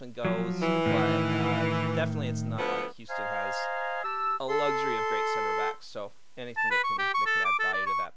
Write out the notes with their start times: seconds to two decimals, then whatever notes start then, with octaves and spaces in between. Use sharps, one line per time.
0.25 F3 F#3
0.62 E3
0.86 A2 D#3
2.59 D2 F3 B3
3.09 C5 D#5 F5 G#5 A#5
4.03 G4 A5 E6
4.48 A4 C6
6.57 A5
6.71 B4
6.84 C#6
6.99 G4
7.14 C#6
7.26 A4
7.45 D6
7.59 A4
7.73 D5
7.86 C#6